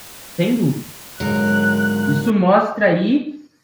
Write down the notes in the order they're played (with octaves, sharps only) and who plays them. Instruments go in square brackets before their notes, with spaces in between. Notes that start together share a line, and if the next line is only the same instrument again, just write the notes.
[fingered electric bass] G#2 D3 G#3 [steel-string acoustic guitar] F#3 A#4 [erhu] F#6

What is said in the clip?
sem dúvidas. Isso mostra aí